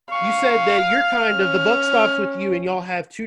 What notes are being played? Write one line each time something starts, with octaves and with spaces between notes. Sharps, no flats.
F5 C#6
F6
C#4